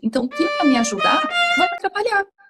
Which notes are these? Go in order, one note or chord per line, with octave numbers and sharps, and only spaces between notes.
D5
D#5
F5